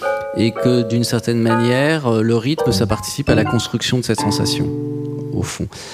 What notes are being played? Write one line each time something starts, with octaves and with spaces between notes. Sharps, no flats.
A4 C5 C#5 G#5
G#4 A#4 C#5 E5
C5 D5 A5 D#6
A#4 B4 D5 G5
G2 F#3
G#5 C6
G2 D3 D#4 F#4 D5 E7
F#5 C6 F6
B2 D3 A5